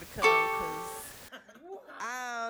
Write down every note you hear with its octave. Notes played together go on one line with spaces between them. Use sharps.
G4 A4 C#6 D6